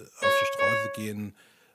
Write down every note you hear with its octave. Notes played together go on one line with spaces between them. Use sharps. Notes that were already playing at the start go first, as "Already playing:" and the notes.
C#5
C#5